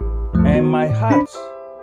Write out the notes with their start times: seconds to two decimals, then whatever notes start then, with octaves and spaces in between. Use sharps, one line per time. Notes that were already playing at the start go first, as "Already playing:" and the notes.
0.01 A1
0.33 C#2 F#2 F3 A3
0.53 B3 F#4
0.91 A2
1.10 C#4 D4 C5 B5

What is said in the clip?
and my heart,